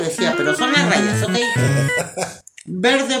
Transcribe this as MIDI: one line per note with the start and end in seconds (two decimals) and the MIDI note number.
0.18 0.32 58
0.33 0.45 65
0.46 0.54 66
0.59 0.75 63
0.76 0.91 53
0.95 1.12 56
1.13 1.24 45
1.28 1.36 54
1.42 1.55 82
1.56 1.67 47
1.67 1.88 49
1.88 1.98 71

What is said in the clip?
decía, pero son las rayas, ¿ok? Verde,